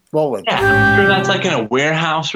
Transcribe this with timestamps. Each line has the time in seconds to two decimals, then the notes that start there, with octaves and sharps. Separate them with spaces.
0.58 A1 G#2 C#4 G4
1.01 C3 F3 G#3